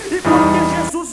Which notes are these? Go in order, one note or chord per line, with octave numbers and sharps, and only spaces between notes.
E2 G3 D#4 D#6